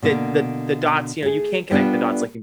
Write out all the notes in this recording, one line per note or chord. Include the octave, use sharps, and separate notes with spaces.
B2 D3 A#3
A3 G#4
G3 B3 D4 F4 A4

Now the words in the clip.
that the the dots you know you can't connect the dots looking